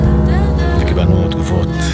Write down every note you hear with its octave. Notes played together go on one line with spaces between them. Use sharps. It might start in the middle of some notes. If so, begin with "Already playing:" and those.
Already playing: C#2 B2 D#3
E3